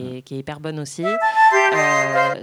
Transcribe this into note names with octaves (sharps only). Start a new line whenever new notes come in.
E5
A5
A5
G4 E5 C6 G6
D#5 C6
C5 F5